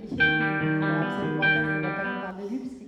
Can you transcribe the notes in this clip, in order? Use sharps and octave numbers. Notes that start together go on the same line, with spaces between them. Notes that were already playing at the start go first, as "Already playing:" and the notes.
D#3 G5
G3
D#3
G3
B3
D#3
D#3 G5
G3
G3
B3